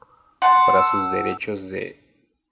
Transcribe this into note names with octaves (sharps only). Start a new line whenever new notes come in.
F#5 A5 C6
E6